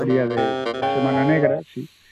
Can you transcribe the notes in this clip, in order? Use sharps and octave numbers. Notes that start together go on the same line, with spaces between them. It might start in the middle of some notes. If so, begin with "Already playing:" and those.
Already playing: A#4
A#2
A#2
C3 G5
A#2
C3
C#3 G5
G#5
C#5
D#5